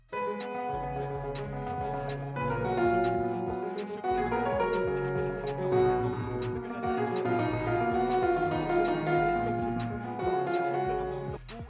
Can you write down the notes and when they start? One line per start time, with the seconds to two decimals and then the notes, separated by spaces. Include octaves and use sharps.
0.12 G#3 B4
0.27 G#3
0.40 B3
0.54 B3
0.69 C#3
0.83 B3
0.96 C#3
1.10 C#3
1.24 C#3
1.38 G#3
1.53 B3
1.66 B3
1.81 C#3
1.93 C#3
2.08 C#3
2.22 C#3
2.36 A#2 B4
2.50 A#2 A#4
2.64 F#3 F#4
2.77 A#2 F4
2.92 F#3
3.05 A#2
3.20 B3
3.34 F#3
3.47 B3
3.62 G#3
3.76 G#3
3.90 G#3
4.04 B3 F#4
4.17 A#2 G#4
4.32 B3 A#4
4.45 G#3 C#5
4.59 F#3 A#4
4.73 F#3
4.87 C#3
5.02 F#3
5.15 C#3
5.29 C#3
5.43 C#3
5.58 F#3
5.72 B2 F#4
5.85 B2
6.00 B2
6.13 B2
6.27 B2
6.41 B2
6.56 A#3
6.70 A#3
6.83 A#3 F#4
6.97 B2 G#4
7.11 F#3
7.25 B2 F4
7.39 B2 D#4
7.53 B2
7.67 B2 F4
7.80 A#3
7.94 B3 F#4
8.09 B3 F#4
8.22 B3 F4
8.36 D#3 F4
8.51 B3 D#4
8.65 G#3
8.69 F4
8.78 G#3
8.88 D#4
8.93 D#3
9.07 B3 F4
9.21 G#3
9.35 A#2
9.49 A#2
9.62 A#2
9.76 A#2
9.90 G#3
10.04 B3
10.19 F3 F#4
10.33 C#3
10.47 C#3 F4
10.60 C#3
10.74 G#3 F#4
10.89 C#3
11.02 C#3
11.17 G#3